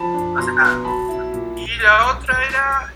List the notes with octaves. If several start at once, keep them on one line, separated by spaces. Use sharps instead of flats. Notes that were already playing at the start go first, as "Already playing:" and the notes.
Already playing: F3 A5 B5
D4
B2 A#5 C6
B3 A#5 C6
F#3 A5 B5
E4
A#2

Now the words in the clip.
No hace nada. Y la otra era.